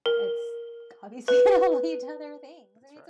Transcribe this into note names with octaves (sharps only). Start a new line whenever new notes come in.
A#4
B4